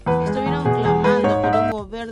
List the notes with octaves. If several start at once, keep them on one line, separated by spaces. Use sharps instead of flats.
E2 B4
G#3
G#4
E2
B2 G#4
E2 G#4
G#3 B4
G#2 C#5
G#2
E5